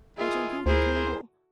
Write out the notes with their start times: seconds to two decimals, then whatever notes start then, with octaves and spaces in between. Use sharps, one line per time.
0.18 D#3 E4 F4 G#4
0.66 D2 E4 G#4 A#4 C5